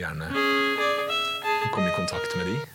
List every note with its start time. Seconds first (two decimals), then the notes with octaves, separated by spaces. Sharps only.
0.30 C#4 G#4
0.77 G#4 D5
1.09 E5
1.43 G#4 A5
1.75 D#5
2.12 A#4